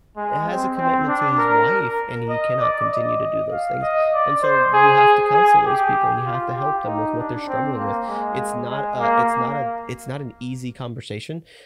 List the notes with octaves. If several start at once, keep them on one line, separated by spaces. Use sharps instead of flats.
G#3
C4
C4
D4
A#4
D#5
D5
D#5
D#5
F5
D#5
D5
C5
G#4
G#4
G4
F4
G4
D#4
D4
C4
A#3
G#3
G#3
A#3